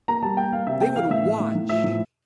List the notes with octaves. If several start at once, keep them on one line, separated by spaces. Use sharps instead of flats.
A#3 A#5
G3 A5
A#3 G5
A#3 F5
C3 E5
A#3 G5
E3 F5
A2 E5
A2
A2
A2
F3 E5
A2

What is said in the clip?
They would watch